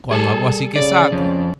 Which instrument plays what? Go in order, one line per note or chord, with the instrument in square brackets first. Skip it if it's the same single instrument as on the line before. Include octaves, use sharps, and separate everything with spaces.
[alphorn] G3 [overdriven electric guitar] G#4 A4
[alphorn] C#3 [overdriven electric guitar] D5
[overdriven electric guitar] F2 [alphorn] C#4